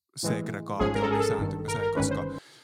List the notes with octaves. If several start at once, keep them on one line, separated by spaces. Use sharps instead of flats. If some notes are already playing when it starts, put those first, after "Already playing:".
A2 E3 G#3
G#1 G#2 F3 G#3 C#4 G#4
A#4
A4
G#4
A4
G#1 G2 D#3
A#4
A#4
G1 G2 D#3 G#3 C#4 B4
C5